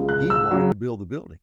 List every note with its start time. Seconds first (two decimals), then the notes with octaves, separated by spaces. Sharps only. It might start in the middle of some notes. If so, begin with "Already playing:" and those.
Already playing: C#2 C#3 G#3
0.09 F#6
0.30 E6
0.51 C#3 F#3